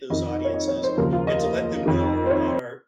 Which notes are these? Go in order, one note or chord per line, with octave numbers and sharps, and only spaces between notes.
F2 D#3 D#5
C#5
D#5
C#5
C5
D#2 C#3 F3 A#4
F4
D#5
F2 D#3
C5
C#5